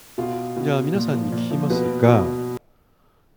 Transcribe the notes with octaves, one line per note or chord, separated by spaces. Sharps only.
B2 F4
B2
A#2
F3
A#2
F3
B2 B4
B2